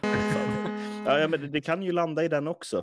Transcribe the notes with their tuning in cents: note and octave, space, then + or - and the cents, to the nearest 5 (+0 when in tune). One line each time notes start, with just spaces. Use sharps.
G#3 +15 B3 +0